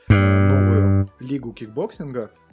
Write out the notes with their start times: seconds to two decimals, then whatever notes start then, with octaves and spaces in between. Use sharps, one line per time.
0.10 G2